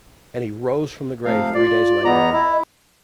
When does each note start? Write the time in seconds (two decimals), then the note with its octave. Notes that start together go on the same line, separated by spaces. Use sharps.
1.25 C3 F3 A3 F5
1.54 F4 D5
2.05 E2 B3 D#5 A#5
2.33 E4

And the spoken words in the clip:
and he rose from the grave 3 days later